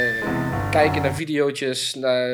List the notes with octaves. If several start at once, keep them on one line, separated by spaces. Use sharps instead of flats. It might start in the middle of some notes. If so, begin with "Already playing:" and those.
Already playing: A6
E2 C3 E3 G#3
G1
F#2 D3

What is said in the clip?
kijken naar video's,